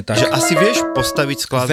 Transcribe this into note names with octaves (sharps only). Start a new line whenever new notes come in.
E4 D#5
E4
F5
C#5 D#5
E4
C#5
E4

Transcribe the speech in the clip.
tak. že asi vieš postaviť skladbu.